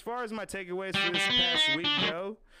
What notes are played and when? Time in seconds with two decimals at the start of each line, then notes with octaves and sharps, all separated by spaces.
0.94 G3
1.14 G3
1.30 B3
1.55 D#4
1.84 D4
1.98 F#3 G#3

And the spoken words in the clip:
far as my takeaways for this past week go,